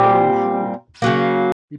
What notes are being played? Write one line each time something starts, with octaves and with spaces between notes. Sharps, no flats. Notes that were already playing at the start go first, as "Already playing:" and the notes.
Already playing: A#2 G3 C4
C#3 F#3 A#3